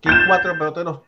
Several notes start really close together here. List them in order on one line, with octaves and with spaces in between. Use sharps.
A6 G6 E7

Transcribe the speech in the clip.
¿qué cuatro peloteros